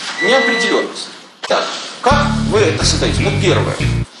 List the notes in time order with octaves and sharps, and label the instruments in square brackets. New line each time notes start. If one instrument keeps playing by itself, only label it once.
[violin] A#3 B6
[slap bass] D1 A3
G#2 B2
E1 F2
G1 G#2 C#3
A#1 A#2 D3